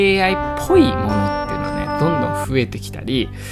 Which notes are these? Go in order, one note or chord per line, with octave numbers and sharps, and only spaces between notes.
D4
C4
D4
D4
D4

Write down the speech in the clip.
AI っぽいものっていうのはねどんどん増えてきたり